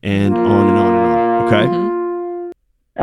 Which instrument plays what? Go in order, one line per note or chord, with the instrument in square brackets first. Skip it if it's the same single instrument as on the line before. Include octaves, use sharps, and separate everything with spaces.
[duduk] A#3 [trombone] F4